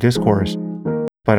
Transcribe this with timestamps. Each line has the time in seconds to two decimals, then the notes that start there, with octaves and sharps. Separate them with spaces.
0.15 F3 G#3 D#4
0.85 D#3 A#3 D#4 A#4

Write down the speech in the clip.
discourse but